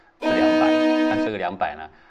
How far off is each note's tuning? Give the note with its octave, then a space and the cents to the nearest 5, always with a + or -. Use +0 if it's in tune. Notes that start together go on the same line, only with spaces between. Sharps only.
B3 +0 D#4 +10